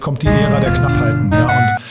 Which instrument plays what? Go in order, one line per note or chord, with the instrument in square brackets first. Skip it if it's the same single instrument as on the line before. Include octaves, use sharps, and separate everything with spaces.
[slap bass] D#1 A1 G3 [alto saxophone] G#3
[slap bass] D1 B2 [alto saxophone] F4
[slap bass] G1 B2 D4
[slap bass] D#1 A2 [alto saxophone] D#4
[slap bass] G#2 [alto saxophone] F#5